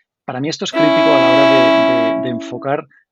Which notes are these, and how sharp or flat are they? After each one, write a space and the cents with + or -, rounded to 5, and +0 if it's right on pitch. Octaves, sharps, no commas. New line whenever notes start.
C#4 +0 E4 +0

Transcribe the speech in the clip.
Para mí esto es crítico a la hora de, enfocar